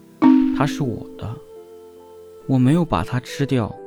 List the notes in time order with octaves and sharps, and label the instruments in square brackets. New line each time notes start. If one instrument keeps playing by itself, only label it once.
[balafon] C4 D#4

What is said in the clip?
它是我的，我没有把它吃掉。